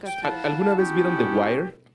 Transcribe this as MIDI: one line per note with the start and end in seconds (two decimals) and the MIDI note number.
0.07 0.20 79
0.22 0.75 64
0.22 0.75 77
0.22 0.75 78
0.22 0.75 81
0.78 1.69 59
0.78 1.69 61
0.78 1.69 62
0.78 1.69 64
0.78 1.69 66
0.78 1.69 67